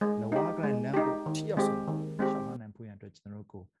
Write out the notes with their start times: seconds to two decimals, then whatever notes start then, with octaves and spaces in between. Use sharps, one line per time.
0.01 G#3
0.32 D#4 G4
0.63 G#3
0.94 D#4 G4
1.26 D#3
1.57 G#3 C4 G4
1.88 D#3
2.19 G#3 C4 G4